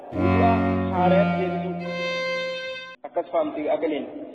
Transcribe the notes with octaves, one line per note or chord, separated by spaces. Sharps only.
F#2 A#3
F3
C5